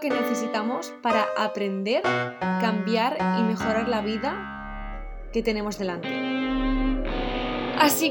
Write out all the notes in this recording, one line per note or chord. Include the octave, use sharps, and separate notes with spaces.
B3 D4 A4
C5 D#5
B2 F#4
F#3
F#3
C#2
C4
C2 B3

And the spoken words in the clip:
que necesitamos para aprender, cambiar y mejorar la vida que tenemos delante. Así